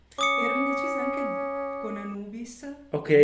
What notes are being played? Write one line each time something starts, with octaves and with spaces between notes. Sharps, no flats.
C#4 D6 D#6 C#7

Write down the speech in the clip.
Ero indecisa anche con Anubis Ok.